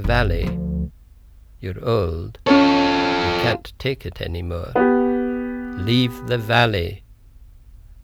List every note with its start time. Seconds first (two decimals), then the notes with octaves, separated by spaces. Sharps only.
0.04 F#1 C4
0.43 D2 F3
2.47 C#4 F4 A4 C#5
4.75 B3 G4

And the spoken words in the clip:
valley. You're old. You can't take it any more. Leave the valley.